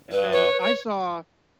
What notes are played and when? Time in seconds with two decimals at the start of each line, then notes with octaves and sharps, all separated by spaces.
0.12 B4
0.32 B4 C#5
0.61 C#5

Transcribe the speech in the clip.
And Uh, I saw.